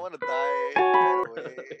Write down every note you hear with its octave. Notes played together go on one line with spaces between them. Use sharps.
B4
F#4 C#5 G#5 A5
B5